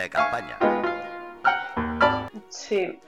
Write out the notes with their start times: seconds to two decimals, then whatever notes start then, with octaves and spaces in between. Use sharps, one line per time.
0.16 E5 F5 G#5 C#6
0.60 G#3 B3 D#4 F4 G4
0.83 F4 F5
1.44 F#5 G5 A#5 F6 F#6
1.77 D#2
2.01 G#1 D5 A5 B5 F6